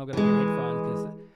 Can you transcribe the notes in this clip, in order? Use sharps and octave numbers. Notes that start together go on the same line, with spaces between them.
E3 G#3